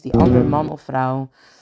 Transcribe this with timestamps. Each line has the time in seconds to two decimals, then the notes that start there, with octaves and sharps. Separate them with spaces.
0.14 A#2
0.20 F#2
0.26 B2